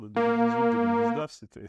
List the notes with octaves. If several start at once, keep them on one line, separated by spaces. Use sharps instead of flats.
A#3